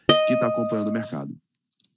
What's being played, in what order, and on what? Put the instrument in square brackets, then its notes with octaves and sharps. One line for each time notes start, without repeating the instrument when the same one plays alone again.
[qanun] D#5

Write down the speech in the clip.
que está acompanhando o mercado.